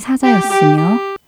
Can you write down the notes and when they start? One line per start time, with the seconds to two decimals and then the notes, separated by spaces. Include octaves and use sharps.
0.24 G4
0.50 G4
0.76 G4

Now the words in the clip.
사자였으며